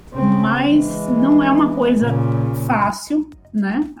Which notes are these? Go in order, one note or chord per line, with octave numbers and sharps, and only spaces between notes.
C#3 C4
E3 G#3
A#2 C#3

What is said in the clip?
mas não é uma coisa fácil, né?